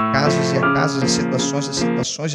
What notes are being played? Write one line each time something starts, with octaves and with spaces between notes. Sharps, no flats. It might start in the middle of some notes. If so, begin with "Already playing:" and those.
Already playing: A2 C#6 E6
F3 A3
C#3 D6 F6
F3 A#3
C#3
F3 A#3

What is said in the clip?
casos e há casos, há situações e situações,